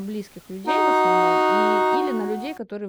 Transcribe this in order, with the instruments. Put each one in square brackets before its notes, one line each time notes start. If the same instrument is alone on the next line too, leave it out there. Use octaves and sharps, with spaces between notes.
[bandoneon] D#4 [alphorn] F#4